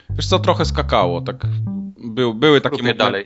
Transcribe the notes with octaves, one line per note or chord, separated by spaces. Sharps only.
G1
G#2
C#2
C3
A2
G3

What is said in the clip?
Wiesz co, trochę skakało, tak był, były takie Chrupie momenty, dalej.